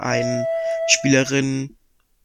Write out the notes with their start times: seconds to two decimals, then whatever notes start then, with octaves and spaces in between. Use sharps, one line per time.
0.11 E5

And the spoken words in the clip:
einen Spielerin